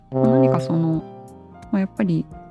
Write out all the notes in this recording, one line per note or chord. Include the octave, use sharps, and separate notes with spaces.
C3